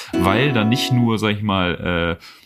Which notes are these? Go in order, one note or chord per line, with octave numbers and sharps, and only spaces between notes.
B3 C#4 E4 F#4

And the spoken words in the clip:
weil da nicht nur, sag ich mal, äh,